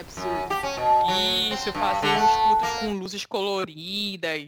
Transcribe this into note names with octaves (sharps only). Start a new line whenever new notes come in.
F#2
G4
C#4
B2
F#3
C4
G2
D3
A3
A#3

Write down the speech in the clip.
Absurdo. Isso, fazer uns cultos com luzes coloridas.